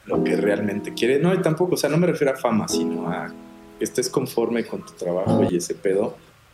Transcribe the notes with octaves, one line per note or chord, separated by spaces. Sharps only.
F3 G#3 B3 D#4 G4
G#3 B3 E4
A2 F3 A#3 C#4